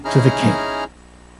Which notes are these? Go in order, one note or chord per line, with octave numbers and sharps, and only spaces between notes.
C#4 D#4 E4 G#4 A#5 F6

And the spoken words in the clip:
to the King.